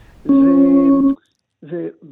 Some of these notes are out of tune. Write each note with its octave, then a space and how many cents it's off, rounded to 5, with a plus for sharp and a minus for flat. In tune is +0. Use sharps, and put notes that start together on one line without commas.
C#4 -10